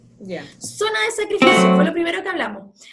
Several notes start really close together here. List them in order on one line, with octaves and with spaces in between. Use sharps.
C4 F#4 A3 F#3